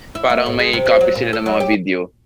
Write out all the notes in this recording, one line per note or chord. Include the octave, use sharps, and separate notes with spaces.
E4
A#3
A2
G#3
C3
F3
F#3
A#2
A4
F#3
G4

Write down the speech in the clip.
parang may copy sila ng mga video.